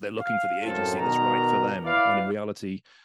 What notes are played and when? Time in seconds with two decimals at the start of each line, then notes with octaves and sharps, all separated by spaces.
0.20 F5
0.63 F#2 A2 C4 F4 A4
0.98 B2 D#3 D4 A#4 A#5
1.85 E4 B4 D5 F5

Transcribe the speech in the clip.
they're looking for the agency that's right for them, when in reality,